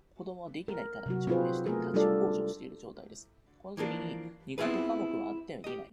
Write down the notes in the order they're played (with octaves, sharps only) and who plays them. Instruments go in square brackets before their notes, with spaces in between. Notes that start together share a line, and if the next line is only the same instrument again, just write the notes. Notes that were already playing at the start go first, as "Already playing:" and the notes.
[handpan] A#4
C3 F#3 F#4
C4 D#4 F4 G#4 B4 C5
A3 B3 G#4 A#4
G3 D4 F4 G4 A4 D5
[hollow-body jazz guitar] E3 F3 A#3 D4
B3 C4 E4 F4 G#4 B4
G4 D#5